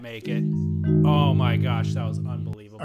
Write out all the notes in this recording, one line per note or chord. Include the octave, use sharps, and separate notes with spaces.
D#3 G#3 D#4 F#4
F#2
D#3 G#3 D#4 F#4
G#2